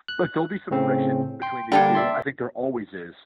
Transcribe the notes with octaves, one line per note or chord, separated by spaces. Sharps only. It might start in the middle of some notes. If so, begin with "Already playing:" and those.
F#6
A2 C#3 C4
G5 C6
D3 G3 A#3 D4 G5
D5 E5 C6